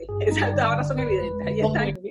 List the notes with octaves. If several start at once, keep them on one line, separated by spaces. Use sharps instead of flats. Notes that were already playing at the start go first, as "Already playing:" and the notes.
Already playing: G#1
G2 G#4
G3 D#4
D5
D3 D5
G1
F2 B4
G#3
D3
G1